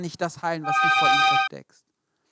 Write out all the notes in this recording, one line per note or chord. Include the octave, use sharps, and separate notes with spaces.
G5 D#6